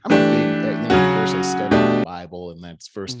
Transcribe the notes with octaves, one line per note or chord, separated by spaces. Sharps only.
E3 A3 D4 G4
C#3 F#3 C#4 F#4
B2 A3 D4 G4